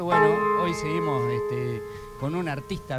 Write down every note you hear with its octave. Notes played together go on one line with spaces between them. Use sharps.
G#3 A4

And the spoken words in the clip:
bueno, hoy seguimos este, con una artista